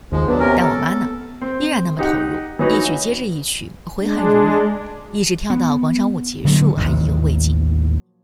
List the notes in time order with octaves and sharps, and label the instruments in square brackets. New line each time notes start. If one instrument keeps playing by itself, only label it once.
[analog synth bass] D#2 [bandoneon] F3 G#3
[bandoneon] F#3 D4 [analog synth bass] B3
[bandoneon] C3 C#4 A#4
A4
[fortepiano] C4
D#4 G4 F#5
E3 C#4 D#4 F#4 B4
[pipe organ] G#3 D4
[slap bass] B3
D3 F#3 A#3
A1 D#2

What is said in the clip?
但我妈呢，依然那么投入，一曲接着一曲，挥汗如雨，一直跳到广场舞结束还意犹未尽。